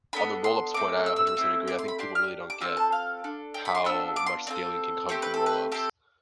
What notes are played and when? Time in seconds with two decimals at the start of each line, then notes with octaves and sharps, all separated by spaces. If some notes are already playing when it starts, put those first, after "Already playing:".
0.13 B3 D4 A4 B5
0.44 C6
0.74 A3 C4 D6
1.06 E6
1.16 E6
1.27 E6
1.37 A3 C4 E4
1.68 D6
1.79 C6
1.88 B5
1.99 D4 G4 C6
2.15 F6
2.50 D6
2.61 C4 F4 A4 E6
2.77 A5
2.92 F5
3.24 D4 A4
3.54 G5
3.65 B5
3.75 C6
3.85 B3 D4 F4 E6
4.16 D6
4.26 C6
4.47 C4 F4 A4 D5
5.09 A3 C4 G4 C5
5.22 B4
5.34 A4
5.46 B4
5.72 C4 G4 A4